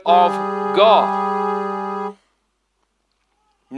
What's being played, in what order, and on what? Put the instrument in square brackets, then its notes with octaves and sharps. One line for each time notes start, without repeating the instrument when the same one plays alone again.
[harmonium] G3 G#4